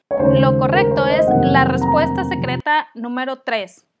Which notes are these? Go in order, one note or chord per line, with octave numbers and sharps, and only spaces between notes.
C#5
D#2 C#3 G#3 C5
A#4
C5
D#5
F2 C3 D#3 F#3 A#3 F#5
A#5
C3 F3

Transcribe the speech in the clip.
lo correcto es la respuesta secreta número 3.